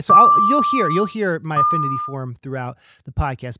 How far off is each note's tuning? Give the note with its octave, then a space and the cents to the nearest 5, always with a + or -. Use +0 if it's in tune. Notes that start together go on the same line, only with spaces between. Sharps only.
D6 +0
D6 +45